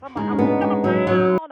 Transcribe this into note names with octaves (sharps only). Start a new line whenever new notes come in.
G#3 D#4
C#4
B3 D4
G#3
F#3
F#3